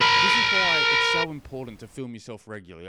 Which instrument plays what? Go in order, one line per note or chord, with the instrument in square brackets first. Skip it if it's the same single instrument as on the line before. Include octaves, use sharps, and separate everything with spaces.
[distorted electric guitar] A#4 B5